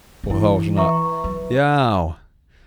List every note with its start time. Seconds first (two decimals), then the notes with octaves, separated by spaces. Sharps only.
0.24 D3
0.30 E3 E4
0.77 B4 E5 A#5 C#6
1.24 F#3 B4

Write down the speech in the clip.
og þá svona já,